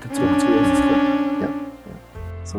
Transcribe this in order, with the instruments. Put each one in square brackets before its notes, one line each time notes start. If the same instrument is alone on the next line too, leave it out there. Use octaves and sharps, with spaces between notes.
[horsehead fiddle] C#4 D4